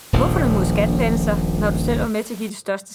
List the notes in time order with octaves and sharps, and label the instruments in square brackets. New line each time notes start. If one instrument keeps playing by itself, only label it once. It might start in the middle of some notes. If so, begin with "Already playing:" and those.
[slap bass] D#1 A#1 F3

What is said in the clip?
hvorfor er du imod skattelettelser, når du selv var med til at give de største